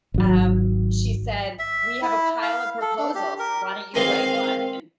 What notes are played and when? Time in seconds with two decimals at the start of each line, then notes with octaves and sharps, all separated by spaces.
0.14 G#1 F#3
1.59 E5
2.02 E4
2.42 F5
2.82 A4
2.98 D4
3.15 G4
3.39 A#4
3.95 D#3 E3 G#3 C4 F5